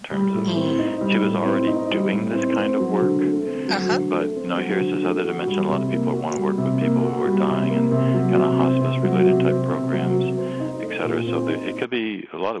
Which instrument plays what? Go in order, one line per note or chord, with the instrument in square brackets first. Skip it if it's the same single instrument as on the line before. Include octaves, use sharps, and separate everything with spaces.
[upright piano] G3
A2
C4
D#4
G3
A2
C4
D#4
G3
A2
C4
C4
F#3
D3
A3
C4
F#3
D3
A3
C4
F#3
D3
A3
F#4
G3
C3
A#3
F#4
G3
C3
A#3
F#4
G3
C3
A#3
C3
F#3
C3
C4
C3
F#3
C3
C4
C3
F#3
C3
C4
D#4
A3
A#2
C4
D#4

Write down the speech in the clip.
terms of Mm. she was already doing this kind of work. Uh-huh. But you know, here's this other dimension. A lot of people want to work with people who are dying and kind of hospice-related type programs, et cetera. So there, it could be a lot of.